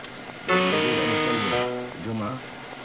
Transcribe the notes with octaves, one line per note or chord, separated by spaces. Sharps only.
F#3 B3 A4
D#3
B2